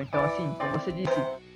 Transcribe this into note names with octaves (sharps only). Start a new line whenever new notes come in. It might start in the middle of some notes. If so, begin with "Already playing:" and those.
E3 D5
C4 D5
C3 C5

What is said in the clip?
Então, assim, como você disse,